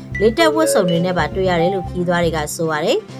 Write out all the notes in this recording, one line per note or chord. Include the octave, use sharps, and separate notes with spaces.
B6
A4
C#5
F#7
G5